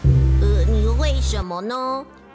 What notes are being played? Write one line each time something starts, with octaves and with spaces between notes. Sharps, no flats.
C2